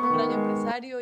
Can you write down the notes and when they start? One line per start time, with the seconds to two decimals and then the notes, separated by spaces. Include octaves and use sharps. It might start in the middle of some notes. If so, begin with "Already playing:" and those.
Already playing: B3 C#6
0.10 D#3
0.29 G#3